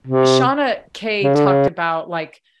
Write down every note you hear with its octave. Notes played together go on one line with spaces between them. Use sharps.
C3
C#3
D3
C#3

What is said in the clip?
Shauna K talked about like,